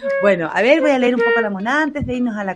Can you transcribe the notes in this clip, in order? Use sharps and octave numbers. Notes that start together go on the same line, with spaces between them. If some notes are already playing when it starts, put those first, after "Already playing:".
C#5
C5
C5
A#4